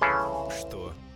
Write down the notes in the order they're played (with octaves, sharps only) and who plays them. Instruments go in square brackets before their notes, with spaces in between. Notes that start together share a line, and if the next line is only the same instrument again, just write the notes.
[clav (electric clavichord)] C#3 E3 C#4 E4 G#4 A4